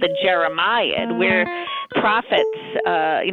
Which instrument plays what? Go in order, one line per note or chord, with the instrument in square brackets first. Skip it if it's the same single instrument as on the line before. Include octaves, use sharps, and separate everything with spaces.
[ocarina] C#5
[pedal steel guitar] A#3
A3
F4
C#6
B4
[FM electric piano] A4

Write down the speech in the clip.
the jeremiad where prophets uh, you